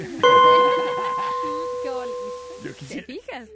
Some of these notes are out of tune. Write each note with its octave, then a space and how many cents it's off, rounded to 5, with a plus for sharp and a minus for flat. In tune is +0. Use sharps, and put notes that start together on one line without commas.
B4 +0 C6 +5